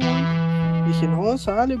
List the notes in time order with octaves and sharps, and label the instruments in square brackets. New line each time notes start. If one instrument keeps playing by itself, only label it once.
[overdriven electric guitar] E3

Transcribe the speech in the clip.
weón? Dije, no, sale,